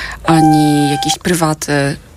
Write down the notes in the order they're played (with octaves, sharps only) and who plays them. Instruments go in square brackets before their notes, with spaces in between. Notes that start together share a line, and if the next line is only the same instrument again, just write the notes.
[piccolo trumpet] G5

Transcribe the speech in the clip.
ani jakiejś prywaty.